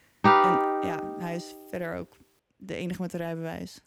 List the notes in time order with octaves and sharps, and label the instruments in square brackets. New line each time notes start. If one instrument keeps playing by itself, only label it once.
[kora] D#4 G4 B4 F5